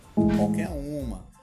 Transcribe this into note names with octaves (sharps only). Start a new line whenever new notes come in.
A2 E3 G#3